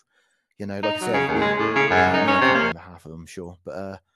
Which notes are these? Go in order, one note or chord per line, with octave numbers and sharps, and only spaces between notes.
D#4
F#3
C#3
D#2
G#3
A2
C#3
F#2
D#4
C#4
C3
A#3